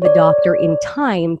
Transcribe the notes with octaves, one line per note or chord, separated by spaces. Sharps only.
C#5 D5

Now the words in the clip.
the doctor in time